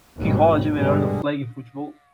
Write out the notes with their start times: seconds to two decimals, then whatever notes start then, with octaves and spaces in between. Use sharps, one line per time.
0.17 G#1 D#2 B2 G3
0.74 G2 B2 D3 G3 G#3